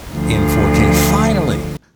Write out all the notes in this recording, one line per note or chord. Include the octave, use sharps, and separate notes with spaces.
D2 F3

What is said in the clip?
in 4K. Finally,